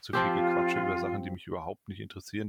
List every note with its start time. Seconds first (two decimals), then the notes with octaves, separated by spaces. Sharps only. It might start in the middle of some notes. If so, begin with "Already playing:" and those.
0.13 F3 C4 F4 G4